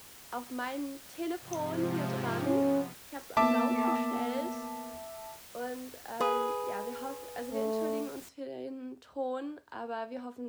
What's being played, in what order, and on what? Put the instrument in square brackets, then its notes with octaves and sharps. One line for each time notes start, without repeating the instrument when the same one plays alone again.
[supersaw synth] G#2 C3 F3
[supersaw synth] B3 [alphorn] C#4
[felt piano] A#3 B3 [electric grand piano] E5 A5 D6
[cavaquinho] G#4 [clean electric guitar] B4
[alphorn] A3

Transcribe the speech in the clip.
auf mein Telefon hier dran. Ich habe es auf laut ja. gestellt. Und ähm, ja, wir hoffen, also wir entschuldigen uns für den Ton, aber wir hoffen,